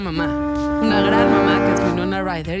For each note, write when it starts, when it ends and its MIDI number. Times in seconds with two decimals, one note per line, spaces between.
0.14 2.36 62
0.87 2.14 46
0.87 2.14 55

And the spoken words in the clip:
mamá, una gran mamá que es Winona Ryder